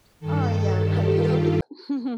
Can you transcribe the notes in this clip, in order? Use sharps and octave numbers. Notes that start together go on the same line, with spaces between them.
G2 D#3 A4
G4
F4